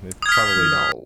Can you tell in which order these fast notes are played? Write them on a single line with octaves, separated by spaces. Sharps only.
D#6 G#6 F6 B6